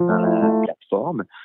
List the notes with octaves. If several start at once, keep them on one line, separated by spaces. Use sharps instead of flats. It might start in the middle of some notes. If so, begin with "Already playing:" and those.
Already playing: F3 F4
A3
E4
A3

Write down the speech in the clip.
dans la plateforme.